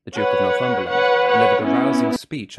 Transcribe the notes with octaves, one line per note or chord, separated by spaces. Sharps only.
B4 C#5 F#5
B4 C#5 F#5
C#5 F#5
B3 C#4 E4